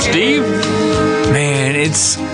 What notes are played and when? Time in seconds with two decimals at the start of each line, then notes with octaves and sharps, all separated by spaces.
0.18 A4
0.69 A4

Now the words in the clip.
Steve? Man, it's